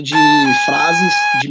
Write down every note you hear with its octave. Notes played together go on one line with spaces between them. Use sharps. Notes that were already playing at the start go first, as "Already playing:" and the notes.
A5
G#5